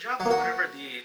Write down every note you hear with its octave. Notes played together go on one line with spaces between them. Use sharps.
F#3
A#3
F#4